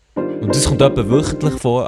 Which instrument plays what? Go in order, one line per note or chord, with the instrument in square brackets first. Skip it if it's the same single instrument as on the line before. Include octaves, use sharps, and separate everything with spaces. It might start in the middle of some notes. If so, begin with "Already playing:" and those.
[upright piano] D#3 G3 D4 F4 C5
D#3 G3 D4 F4 C5
D#3 G3 D4 F4 C5
D#3 G3 D4 F4 C5
C4 G4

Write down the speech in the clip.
Und das kommt etwa wöchentlich vor.